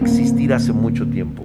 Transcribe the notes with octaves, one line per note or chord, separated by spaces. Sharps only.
D1 G1 A#3 C4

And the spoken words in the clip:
existir hace mucho tiempo.